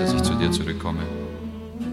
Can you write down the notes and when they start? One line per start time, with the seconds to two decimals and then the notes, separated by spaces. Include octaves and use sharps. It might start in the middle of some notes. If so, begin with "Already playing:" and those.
Already playing: F#3
0.08 B2
0.25 A#2
0.42 F3